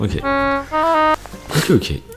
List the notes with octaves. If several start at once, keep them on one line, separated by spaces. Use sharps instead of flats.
C#4
D#4
E4
D#4